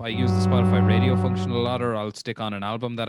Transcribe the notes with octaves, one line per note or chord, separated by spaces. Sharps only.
G2 F#3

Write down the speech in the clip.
I use the Spotify radio function a lot, or I'll stick on an album that